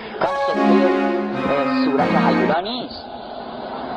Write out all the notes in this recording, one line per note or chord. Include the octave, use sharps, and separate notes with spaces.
C#5 G#5
G#3 C#4 F4 F#4
C#3 C4 D#6
G#2 F3 A#3 D#4 C#7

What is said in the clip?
کان خطه صورت و حیولا نیست.